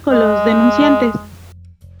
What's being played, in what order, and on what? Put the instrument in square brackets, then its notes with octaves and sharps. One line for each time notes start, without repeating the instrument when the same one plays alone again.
[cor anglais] G#3 [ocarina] D#5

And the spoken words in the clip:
con los denunciantes?